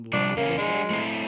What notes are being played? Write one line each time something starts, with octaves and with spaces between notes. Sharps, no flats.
C3 F3 G3 D4
E2 C#3 A#3 C#4
G#3 D4 G#4
A3 C4 E4